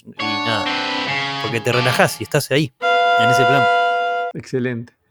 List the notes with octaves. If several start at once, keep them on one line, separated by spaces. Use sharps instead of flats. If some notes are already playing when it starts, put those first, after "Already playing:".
D4 C#5 F#5
C4 B4
C#3 G#4
F3 D5
B4 F5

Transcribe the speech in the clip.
y nada. Y porque te relajás y estás ahí, en ese plan. Excelente,